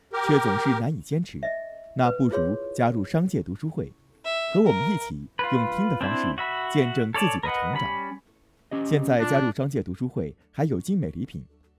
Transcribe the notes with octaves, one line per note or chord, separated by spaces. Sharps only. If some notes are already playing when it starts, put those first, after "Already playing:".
G4 A#4
D#5 E5
B4
E4 F4 G#4 C#5 C6
E5
A#4
F4 B4
C4 D4 E4 C5
F#4 E5 B5
A4 C#5 D5 A5
A#4 B4 D#5 F#5
G3 C#4 B5
C#4 G4 D#5
B1 D4 F4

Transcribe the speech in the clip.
却总是难以坚持，那不如加入商界读书会，和我们一起用听的方式见证自己的成长。现在加入商界读书会还有精美礼品，